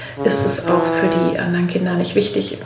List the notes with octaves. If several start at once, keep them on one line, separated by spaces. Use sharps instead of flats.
C#3
E3